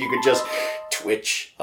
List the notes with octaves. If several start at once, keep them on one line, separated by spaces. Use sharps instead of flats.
B5
C6
A5
E6
D#5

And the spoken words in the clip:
You could just twitch.